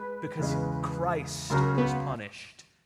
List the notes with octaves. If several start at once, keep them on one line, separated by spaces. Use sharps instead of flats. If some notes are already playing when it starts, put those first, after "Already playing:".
Already playing: G#3 B4
E2 C#3 G#3
C#2 C#3 F#3 A#4
B3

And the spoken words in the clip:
because Christ was punished